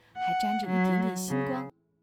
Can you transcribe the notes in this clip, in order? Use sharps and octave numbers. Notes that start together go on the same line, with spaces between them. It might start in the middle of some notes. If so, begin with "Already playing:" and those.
F#5
F#3
C#3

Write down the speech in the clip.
还沾着一点点星光，